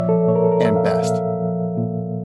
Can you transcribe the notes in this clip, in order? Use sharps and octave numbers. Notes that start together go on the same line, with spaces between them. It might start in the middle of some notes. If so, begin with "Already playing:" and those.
Already playing: A#2 F3 C#5 D5 E5
A4
A#2 C#5
A#4
A4
A#4
F3 E5
F5
E5
A#2 F5
F3
A#2